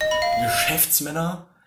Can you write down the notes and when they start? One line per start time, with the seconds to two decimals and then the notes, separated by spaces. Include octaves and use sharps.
0.01 D#5
0.11 B5
0.22 F5
0.33 F5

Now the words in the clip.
Geschäftsmänner,